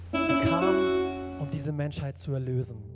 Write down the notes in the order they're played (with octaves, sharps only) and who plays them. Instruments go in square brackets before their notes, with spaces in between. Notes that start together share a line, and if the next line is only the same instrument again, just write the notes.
[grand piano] C#4 [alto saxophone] E4
[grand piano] C#4 [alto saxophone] E4
[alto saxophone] E4
F#4